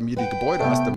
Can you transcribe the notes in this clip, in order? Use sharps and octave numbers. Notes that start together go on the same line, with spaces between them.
B4 F#5 G5
C3 A3 B3